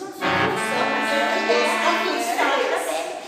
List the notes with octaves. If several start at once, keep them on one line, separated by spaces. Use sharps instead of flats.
G2 C3 D#3 F3 F#3 C#5
A3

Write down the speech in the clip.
não têm noção Não, do mas que eu- é eu a felicidade da Beth.